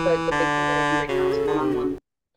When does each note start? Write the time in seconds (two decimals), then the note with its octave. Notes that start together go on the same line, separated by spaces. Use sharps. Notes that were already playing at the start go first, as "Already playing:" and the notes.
Already playing: E3
0.31 D3
1.09 C#3 F#4
1.32 A4
1.46 D3 G#4
1.59 C3 G4
1.73 B2 F#4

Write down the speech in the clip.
But the big thing that I do right now is one on one